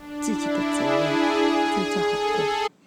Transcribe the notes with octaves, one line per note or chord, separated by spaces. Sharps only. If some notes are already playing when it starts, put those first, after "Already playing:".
Already playing: D4
E4
G#4
A4